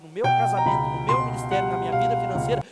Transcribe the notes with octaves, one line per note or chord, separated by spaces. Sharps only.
B2 G5
A#5
C#2 B5
B2 C6
G3 F#5
B2 F5
C#2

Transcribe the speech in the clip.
no meu casamento, no meu ministério, na minha vida financeira,